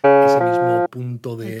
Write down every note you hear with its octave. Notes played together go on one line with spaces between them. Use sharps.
C#3
F3